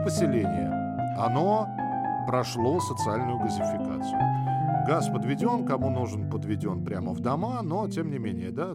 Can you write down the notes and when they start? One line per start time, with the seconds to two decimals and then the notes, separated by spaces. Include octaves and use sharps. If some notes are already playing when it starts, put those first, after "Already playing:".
Already playing: G2 D#3 D#5
0.17 G#3 E5
0.44 F5
0.58 C4
0.71 F5
0.98 B2 F5
1.24 F#5
1.38 G#3
1.51 G5
1.78 C4 G#5
1.92 G5
2.04 G#5
2.19 B2
2.59 G2 A5
2.79 B5
2.99 D#3 A5
3.19 G5
3.40 G#3 F#5
3.60 E5
3.80 C4
4.00 G5
4.13 G5
4.20 C3 G#5
4.47 G5
4.61 D#3
4.68 F5
4.74 F#5
5.00 G#3 F5
5.41 B3
5.81 G2 E5
6.22 D3
6.62 F3
7.02 A#3
7.42 A#2
7.82 G3
8.23 A#3